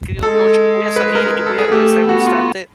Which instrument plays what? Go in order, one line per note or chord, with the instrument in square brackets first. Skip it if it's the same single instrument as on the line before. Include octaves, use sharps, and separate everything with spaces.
[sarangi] G#3 [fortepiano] A4
[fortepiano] B4
A#4
A4
G#4
[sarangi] A3 [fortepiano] G4
[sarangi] B3 [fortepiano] F#4
[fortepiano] F4